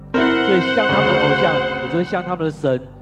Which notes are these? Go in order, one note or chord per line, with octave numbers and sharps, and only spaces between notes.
C4 E4 A#4 C5 F#5
D2 C#3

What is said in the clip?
所以向他们偶像，也就是向他们的神